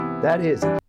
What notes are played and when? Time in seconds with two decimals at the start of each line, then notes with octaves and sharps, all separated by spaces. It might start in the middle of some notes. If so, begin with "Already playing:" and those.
Already playing: C3 E3 B3 E4
0.62 E3 G3 D4